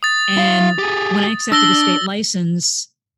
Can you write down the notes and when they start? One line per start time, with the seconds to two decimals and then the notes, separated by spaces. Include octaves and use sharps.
0.03 D#6 A6
0.37 E4 F5
0.78 G4 G#4
1.52 D4 E6 A#6 G7